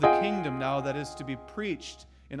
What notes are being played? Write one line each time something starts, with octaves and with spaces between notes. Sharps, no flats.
F4 G#4 D#5 F#5 G5